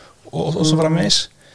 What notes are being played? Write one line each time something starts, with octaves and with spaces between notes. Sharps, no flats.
D#3